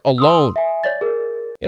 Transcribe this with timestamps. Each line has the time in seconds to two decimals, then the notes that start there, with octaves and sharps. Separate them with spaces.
0.18 C6 D#6 E6
0.56 E5 G#5
0.84 C#5 D5 A6
1.01 G#4 A#4